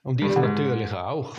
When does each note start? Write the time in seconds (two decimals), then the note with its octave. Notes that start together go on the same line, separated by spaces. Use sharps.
0.22 G2
0.29 G3
0.36 D3
0.43 G#2